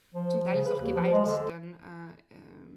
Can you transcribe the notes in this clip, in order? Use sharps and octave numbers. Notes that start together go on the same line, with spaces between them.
F3
F3
C#3
B4
D#2
F3
G#3
D3